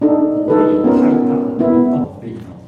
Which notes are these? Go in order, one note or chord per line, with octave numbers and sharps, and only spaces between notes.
D4 D#4 A4
D#4 A4 B4
B3 C#4 F4 A#4
B3 E4